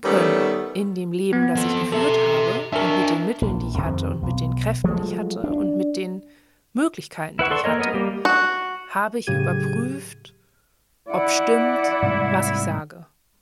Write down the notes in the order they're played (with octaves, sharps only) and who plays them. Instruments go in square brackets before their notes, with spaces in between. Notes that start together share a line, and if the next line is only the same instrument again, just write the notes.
[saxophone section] D#3 G3 A3 B3 C#4
[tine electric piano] B3
[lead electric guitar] F3 A4
[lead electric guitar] G4 E5 [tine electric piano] A4
[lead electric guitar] D4 C#5 [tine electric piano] A#4 E5
[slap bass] A#1
F2 C3 D#3 C4
B1
F3 F#3 G#3 A3
D4
[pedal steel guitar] E4 B4 F#5 C#6
A4 B4 D5 C6 C#6
A#3 A#4 C#5 D#5
B3 A#4 D#5
G3 A#3 G4
[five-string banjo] F#4
[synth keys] A2 C#3 F#3 G4 G#6 D#7
[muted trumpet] E4 [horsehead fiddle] D5 F#5
[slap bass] G#2 C3 G3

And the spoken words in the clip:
können in dem Leben, das ich geführt habe und mit den Mitteln, die ich hatte und mit den Kräften, die ich hatte und mit den Möglichkeiten, die ich hatte, habe ich überprüft, ob stimmt, was ich sage